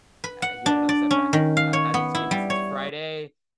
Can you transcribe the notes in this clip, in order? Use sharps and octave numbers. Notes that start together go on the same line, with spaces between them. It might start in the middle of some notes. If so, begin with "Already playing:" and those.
B4
F#5
D4
D5
C#4
D#3
F5
C#5
B3
E4
G3
C#5